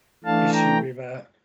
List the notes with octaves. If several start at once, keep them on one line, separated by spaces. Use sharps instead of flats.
E3 A3 D4 F5 A5
G5 A#5